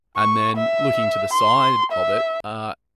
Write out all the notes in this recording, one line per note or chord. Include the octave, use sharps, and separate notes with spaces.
C#6
E5
C6
E5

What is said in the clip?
And then looking to the side of it, uh,